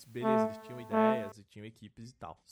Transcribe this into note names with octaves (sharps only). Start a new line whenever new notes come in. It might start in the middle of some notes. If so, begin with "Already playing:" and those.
A3
A3